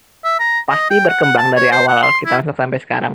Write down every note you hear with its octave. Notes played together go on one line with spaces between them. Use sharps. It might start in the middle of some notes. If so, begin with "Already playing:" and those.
E5
A#5
D#5
G5
F#5
F#5
A5
C#5
C5
F#5
C6
E4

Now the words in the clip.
pasti berkembang dari awal kita masuk sampai sekarang.